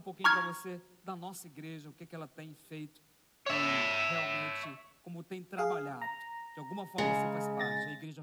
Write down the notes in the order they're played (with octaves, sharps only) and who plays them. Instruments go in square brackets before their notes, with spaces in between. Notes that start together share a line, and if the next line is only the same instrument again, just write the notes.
[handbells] A#5 C#6 F6 G#6
[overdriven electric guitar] C#5 E5
[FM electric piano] G#4 F5
A#5
[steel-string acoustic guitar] C#3 [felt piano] G#3
[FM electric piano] A6 A#6